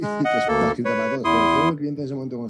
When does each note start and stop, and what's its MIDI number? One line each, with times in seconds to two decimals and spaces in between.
0.02 0.21 56
0.25 0.48 75
0.25 0.48 78
0.48 0.72 38
0.48 0.72 58
0.48 0.72 69
0.85 1.15 71
0.85 1.15 73
1.24 1.69 40
1.24 1.69 64
1.24 1.69 84
1.24 1.69 87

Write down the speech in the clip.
y que, está escrita para todos, pero el cerebro del cliente en ese momento cuando